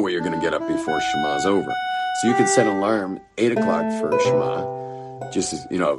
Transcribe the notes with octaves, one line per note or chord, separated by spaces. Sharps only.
D4
E4
F#5
F#5
G4
A3
B4
C3
F#5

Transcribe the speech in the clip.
where you're going to get up before Shema's over. So you can set an alarm eight o'clock for Shema, just as, you know,